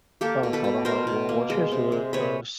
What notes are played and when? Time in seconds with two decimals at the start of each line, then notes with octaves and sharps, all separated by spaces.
0.21 A#3 G4 A4
0.43 B2
0.53 A4 B4
0.64 B2
0.85 B2 A#4 C5
1.07 B2
1.29 A#3
1.50 G#3
1.71 C3
1.92 G#3
2.13 C3 B4 C#5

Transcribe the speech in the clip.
嗯，好的，好的，我我确实呃